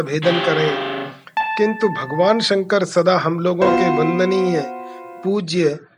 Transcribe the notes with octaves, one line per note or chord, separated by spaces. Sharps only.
C#3 G4
A5
B3 F4 F#4 C5